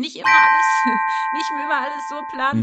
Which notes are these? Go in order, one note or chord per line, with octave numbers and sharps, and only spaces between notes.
A5 C6 G6 A#6 B6 D7